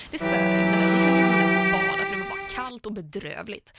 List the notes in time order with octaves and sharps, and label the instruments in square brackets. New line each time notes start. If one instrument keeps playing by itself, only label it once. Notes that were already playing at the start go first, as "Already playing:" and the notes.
[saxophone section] E3 [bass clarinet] F#3 [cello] G4